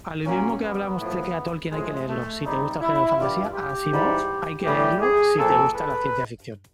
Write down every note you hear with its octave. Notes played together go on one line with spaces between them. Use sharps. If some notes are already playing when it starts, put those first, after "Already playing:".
A#2 F#3 C#4
B3
A2 F3
A2 F3 G#3
A3
C3 D#3 G3 D#4
E4
G2 E3 G3 F4
G4
G#2 E3 G3
A2 E3 G3 G4
G#4
A#2 F3 A4
B4